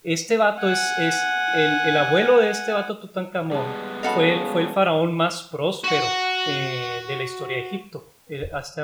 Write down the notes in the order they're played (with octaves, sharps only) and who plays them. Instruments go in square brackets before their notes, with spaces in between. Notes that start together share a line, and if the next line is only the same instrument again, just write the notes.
[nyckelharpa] F#5 G#5
[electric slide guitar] G3 G#3 B3 [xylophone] G#4 A5
[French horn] C#3 [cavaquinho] F#4 A4 F5 [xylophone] D#5 F#5 B5
[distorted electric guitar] F#4 F#5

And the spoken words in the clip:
este vato es, es el, el abuelo de este vato Tutankamón, fue el, fue el faraón más próspero eh, de la historia de Egipto, eh, hasta